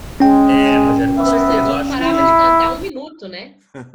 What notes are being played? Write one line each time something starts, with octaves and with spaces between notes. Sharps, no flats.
G#3 C#4 G5
B3 E5
E4